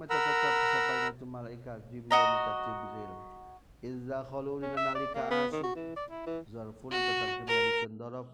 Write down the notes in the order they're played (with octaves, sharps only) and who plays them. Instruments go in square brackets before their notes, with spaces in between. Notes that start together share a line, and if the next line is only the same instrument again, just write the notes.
[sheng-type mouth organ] A#4 F#5 A#5 B5 E6
[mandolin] F#4 D#5 A#5
[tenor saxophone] C#4
E5
D5
A#3
B3
D#3
F#4
E3
D5
E4
E3
[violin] F#4
A#4